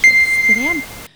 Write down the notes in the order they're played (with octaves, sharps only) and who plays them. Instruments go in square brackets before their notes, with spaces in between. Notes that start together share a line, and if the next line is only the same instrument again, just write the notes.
[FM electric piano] C7